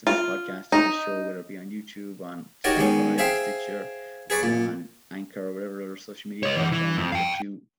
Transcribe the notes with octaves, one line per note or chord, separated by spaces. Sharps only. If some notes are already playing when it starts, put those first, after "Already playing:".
F4
D#4
D#4 F#4 G4 A#4 C#5 D5
D#3 G#3 B3 C#4
G#4 C5 E5 F5 G5
G#4 B4 D5 C#6
A#2
C#5 D#5
E3 D5
E3
F2
F5 G5